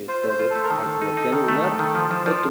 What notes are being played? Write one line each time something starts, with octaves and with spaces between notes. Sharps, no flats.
F4 C5
A3
C5
F4
A4
A3
A#4
D#3 A4
D#3
D#4
D#4
D#3
A3
D#3
D#3
F3 F4
F3 C5
F3 D5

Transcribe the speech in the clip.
yerda deb aytilyapti. Ya'ni ular xuddi